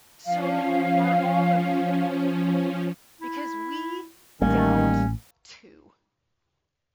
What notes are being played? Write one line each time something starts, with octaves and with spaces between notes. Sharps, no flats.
F3 C#4 F5
E4
A1 A2 D#3 G3 A#3 C#4